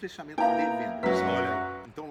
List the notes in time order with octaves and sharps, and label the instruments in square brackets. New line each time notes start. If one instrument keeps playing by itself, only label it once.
[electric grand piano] A#3 B3 E4 [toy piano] D#4 F5 [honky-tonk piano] G5 A#5
[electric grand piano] F#2 E5 A#5 [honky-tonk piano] F#3 B6 [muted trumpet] F#4 [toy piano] B4 F#5